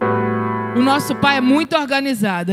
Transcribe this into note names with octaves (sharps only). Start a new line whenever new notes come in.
A2 G3 B3 F#4 B4